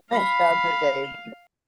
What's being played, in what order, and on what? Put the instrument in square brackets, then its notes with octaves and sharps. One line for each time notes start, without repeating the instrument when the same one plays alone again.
[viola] F5 [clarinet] B5